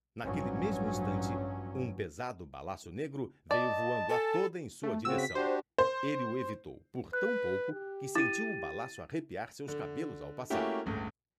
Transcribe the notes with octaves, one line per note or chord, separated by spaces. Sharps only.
A1 G2 F3 F#3 C#4
D5 D#5 A5
A4 G#5
A3
C#3 C4 F#4 E6
B6
D4 F#4 G4 C5
C5
B4 F#6
G4
E4 A6 D#7
D3
A3 A#3 C#4 E4 F#4 G4
G1 C#2 A2